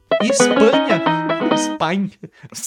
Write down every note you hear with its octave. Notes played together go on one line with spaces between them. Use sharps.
E5
D#5
C#5
G#3 B3 B4
D#5
C#4 C#5
C#4 D#4 D#5
E4 E5
E3 D#4 D#5
E4 E5
G#3 B3 D#4
D#4 D#5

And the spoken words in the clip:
Espanha, Espanha.